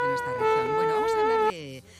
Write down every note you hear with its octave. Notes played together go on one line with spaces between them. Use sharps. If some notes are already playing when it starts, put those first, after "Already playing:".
Already playing: B4
A4
A4